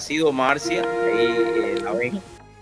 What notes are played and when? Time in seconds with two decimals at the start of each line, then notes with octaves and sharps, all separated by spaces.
0.61 F4 A#4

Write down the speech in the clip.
sido Marcia, ahí eh, la ven,